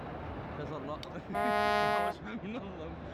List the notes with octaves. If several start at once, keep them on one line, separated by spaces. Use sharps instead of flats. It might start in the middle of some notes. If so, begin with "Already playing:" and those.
G#3 F5